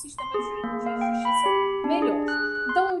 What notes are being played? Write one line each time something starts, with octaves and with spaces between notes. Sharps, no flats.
C6
G#4
A#3
F5
G5
B5
G4
D4
G#4
F#6
F#6
C6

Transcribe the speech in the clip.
sistema de justiça melhor. Então, eu